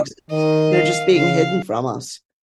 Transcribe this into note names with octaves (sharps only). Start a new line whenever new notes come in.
D#3 D#5
F5
C#3 F5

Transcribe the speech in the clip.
exist. They're just being hidden from us.